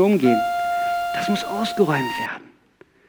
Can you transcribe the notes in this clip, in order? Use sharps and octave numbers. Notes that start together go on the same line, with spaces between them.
F5
A#5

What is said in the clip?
umgehen, das muss ausgeräumt werden.